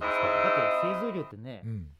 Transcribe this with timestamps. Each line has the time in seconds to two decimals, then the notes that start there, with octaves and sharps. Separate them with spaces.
0.02 G#2 C4 E4 D#5